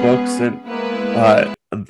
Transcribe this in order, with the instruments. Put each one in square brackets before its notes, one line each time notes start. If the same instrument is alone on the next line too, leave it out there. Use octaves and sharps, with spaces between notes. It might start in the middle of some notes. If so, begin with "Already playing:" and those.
Already playing: [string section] G#3 C#4 G#4 B4 [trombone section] B3
[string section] G#3 B3 E4 B4 [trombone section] A#3
[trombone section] A#3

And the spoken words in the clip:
books, and uh,